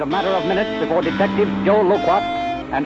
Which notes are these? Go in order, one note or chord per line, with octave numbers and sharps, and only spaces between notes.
A3
G2
F4